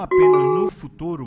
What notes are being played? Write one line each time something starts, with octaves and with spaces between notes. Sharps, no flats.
F#4
G#5
G#4